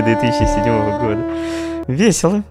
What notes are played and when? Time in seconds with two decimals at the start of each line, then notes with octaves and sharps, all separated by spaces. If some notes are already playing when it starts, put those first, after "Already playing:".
Already playing: D4
0.99 D4
1.07 E4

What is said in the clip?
2007 года. Весело,